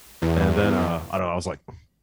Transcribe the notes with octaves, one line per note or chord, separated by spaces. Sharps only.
E2